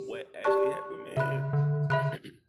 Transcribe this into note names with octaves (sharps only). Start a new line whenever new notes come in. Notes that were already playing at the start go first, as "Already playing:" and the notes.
Already playing: G4
G4 D5 A5 C#6 F#6
C#3 E5 B5 F#6
D3
C#3 E5 B5 F#6